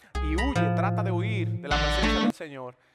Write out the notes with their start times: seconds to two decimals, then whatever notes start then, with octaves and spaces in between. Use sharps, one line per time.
0.15 C2 G#4
0.38 A#5 B5
0.55 A2 F3
1.71 A1 D5 F#5 C6
2.02 A3 D4 C#5 A#5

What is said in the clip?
y huye, trata de huir de la presencia del Señor